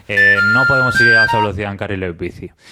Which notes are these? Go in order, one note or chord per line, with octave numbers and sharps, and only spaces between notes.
A6
F6
G6
A#5